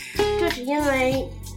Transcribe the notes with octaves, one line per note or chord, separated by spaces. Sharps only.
G#4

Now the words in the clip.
这是因为